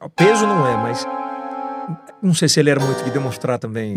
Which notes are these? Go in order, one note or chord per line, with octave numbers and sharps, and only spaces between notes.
C4 C#4 A4 C5 F5 G5 G#5
B1 G4 A#5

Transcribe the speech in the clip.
Peso não é, mas. Não sei se ele era muito de demonstrar também.